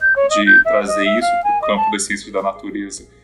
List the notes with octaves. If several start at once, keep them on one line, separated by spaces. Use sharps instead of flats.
G6
C#5
D#5
G6
E5
D#5
E5
F5
G#5
D#5
A5